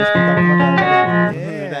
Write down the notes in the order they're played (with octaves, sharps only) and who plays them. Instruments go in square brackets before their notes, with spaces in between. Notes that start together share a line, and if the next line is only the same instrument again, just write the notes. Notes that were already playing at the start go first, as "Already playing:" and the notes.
Already playing: [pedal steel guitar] G#3
F3
F3
C#4
G4
G#3 F#4
F3